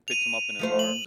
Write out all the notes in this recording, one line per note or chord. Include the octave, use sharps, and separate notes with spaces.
D#7 F7
F3 A3 C5
F#7